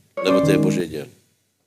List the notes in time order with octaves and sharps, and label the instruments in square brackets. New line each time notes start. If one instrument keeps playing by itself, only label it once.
[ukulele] C#5
[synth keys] C#4 [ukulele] C5 D5
[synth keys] D#3
G#3